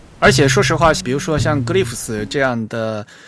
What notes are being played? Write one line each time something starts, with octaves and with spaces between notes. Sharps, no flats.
A1 C3
F#3
F2 A#2
C#4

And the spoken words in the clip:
而且说实话，比如说像 Glyphs 这样的